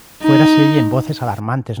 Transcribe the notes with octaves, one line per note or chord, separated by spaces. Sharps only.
D#4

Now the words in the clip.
Fuera se oyen voces alarmantes.